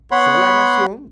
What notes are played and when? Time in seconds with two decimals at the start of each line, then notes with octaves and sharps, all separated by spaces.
0.11 B3 C#5 F#5 B5 C6